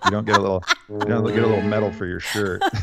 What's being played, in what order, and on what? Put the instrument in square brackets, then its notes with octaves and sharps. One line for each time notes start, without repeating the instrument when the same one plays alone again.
[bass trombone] G#2
[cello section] A3 G#4